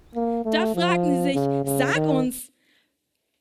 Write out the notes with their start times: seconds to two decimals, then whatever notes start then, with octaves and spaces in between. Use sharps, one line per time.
0.15 A#3
0.45 A3
0.75 F3
1.34 C#3
1.64 C#3
1.94 D#3